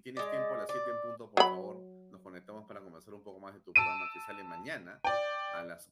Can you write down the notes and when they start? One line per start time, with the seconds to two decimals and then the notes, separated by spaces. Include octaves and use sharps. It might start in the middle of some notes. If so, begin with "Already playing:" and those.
0.17 G#3 D5
0.69 D5
1.37 F#3 B5
3.76 A5 E6 D7 D#7
5.04 D5 G5